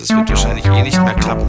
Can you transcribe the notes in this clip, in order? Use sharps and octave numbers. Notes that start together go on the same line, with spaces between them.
A3
G1
G2
F#3
A1